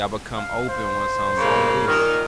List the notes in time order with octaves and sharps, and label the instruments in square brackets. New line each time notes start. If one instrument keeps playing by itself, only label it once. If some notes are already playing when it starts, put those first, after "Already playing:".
[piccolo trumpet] F5
C5
[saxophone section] C#3 A#3
[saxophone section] A#2 D#3 [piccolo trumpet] F6